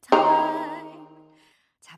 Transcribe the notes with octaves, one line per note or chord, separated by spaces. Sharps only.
D#3 A#5